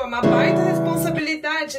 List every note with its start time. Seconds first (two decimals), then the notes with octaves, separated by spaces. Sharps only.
0.23 C#3 E3 G3 B3 F#4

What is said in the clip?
é uma baita responsabilidade,